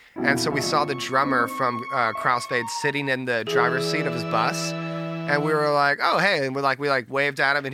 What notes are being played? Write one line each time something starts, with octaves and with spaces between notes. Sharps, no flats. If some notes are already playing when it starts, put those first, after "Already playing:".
F2 B2 E4
G#1 A#2 E5 C#6
C4 D#4
E5
A#5
E3 G#4 D5 E6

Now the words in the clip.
And so we saw the drummer from uh, Crossfade sitting in the driver's seat of his bus, and we were like, "Oh, hey!" And we like we like waved at him, and